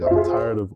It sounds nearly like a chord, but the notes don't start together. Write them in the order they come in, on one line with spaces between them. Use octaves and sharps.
C5 E5 F4 G#4